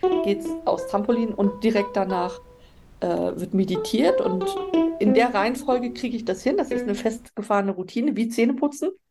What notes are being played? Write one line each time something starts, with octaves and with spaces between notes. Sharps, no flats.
F#4
E4
E4
C5
B4
B4
B4
B4
A4
C5
A4
G4
F#4
E4
C4
D4
F#4
B3